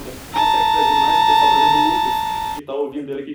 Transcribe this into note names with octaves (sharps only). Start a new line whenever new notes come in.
A5 A#5